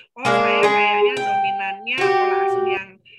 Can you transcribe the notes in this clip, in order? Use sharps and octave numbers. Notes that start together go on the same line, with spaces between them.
G#3 A#3 D4 G#4
G#3 G#4
G5
F#4 G4